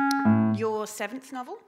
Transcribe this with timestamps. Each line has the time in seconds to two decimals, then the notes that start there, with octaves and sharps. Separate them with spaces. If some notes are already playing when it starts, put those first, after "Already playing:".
Already playing: C#4
0.25 A2